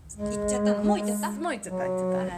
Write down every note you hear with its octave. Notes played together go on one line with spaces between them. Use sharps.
G#3
F#3